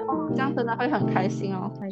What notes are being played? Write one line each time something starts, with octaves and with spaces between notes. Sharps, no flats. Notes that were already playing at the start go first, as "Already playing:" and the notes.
Already playing: A2 A4 A#4
D#4
C3 G3 A#3
C3 D#3 A3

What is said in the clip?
嗯，这样真的会很开心哦。